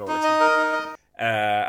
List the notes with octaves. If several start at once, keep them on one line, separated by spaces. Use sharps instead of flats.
D#4
D#5
A#4
D#4
D#5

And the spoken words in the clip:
då liksom. Eh,